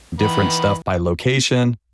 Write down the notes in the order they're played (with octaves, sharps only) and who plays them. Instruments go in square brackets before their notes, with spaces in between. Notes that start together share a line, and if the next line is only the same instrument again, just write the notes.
[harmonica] D#3 B3 B5 [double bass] E3